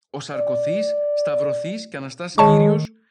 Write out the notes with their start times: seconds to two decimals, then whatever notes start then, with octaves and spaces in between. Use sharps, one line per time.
0.35 D5
2.38 D#3 G#3 C#5 A5 C#6